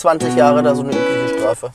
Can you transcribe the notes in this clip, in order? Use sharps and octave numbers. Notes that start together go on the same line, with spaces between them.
B2 F#4
C#4 E4 B4